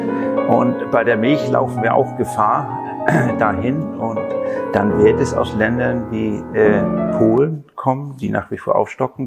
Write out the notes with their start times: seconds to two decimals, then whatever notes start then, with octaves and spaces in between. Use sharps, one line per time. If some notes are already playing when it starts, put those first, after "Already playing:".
Already playing: A#2 F#3 A3 C#4 A#4 C5 F5
0.08 B4
0.22 C5
0.37 C#5
0.52 C5
0.73 B4
0.95 B4
1.10 C#5
1.24 D#5
1.39 B2 G#3 B3
1.77 F#5
1.83 G5
2.27 G#5
2.41 G#5
2.56 A5
2.70 A#5
2.85 A5
3.00 D#5
3.14 F#2 D3 G3 A#3 C#4 D5
3.29 C#5
3.58 C#5
4.02 C#5
4.16 C#5
4.31 C5
4.46 C5
4.56 B4
4.66 A#4
4.76 B4
4.89 E2 B2 G#3 B3 B4
5.04 A#4
5.18 B4
5.77 C5
6.64 D2 D3 F3 C#5
6.75 D5
6.86 D5
6.97 E5
7.07 D#5